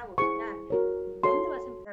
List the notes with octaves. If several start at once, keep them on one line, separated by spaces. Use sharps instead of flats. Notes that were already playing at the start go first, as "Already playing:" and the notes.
E4 G#4 C5 C#6
F#4 A#4 C#5
F#4 A4 C#5 C6